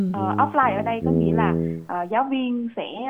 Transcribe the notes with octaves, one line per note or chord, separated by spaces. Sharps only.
G#2
A1
E2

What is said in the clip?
uh, offline ở đây có nghĩa là uh, giáo viên sẽ